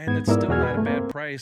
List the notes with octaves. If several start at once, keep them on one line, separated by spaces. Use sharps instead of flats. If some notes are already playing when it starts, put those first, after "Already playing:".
G#2 B3 G#6
G#2 B3 E4 A#4 D5 E6
E2 B2 F#4 G#4 F6 G#6
B4 G#6
G2 A3
A#3 C4